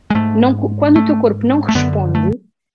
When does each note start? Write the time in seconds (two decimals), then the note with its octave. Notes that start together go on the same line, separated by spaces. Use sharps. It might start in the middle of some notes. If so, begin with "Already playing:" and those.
0.10 G#3
0.15 G#2 A3
0.96 A3
1.69 A3
1.75 F#2 D3 B3
2.15 A3